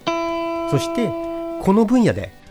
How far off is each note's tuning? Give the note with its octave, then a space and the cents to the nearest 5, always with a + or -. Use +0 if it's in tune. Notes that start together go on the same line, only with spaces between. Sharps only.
E4 +25